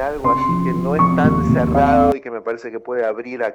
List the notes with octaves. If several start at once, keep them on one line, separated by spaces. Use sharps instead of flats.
C#3 C6
F3
F3
F3 C#6
D#2
D#2
C4 F5